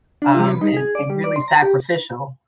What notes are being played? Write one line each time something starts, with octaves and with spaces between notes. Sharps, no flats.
D4
F4
B5
D#4
G#4
D5
G3
D5
C6
A#5
G4